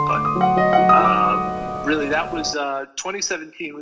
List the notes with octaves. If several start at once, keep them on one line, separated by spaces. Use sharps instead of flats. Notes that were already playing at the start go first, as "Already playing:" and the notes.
Already playing: D3 C6
D6
A3
D#6
F#3
F#5
F#3 D#5
F#5
F#3
D#6
F#3
D6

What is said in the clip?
But um, really that was uh, 2017.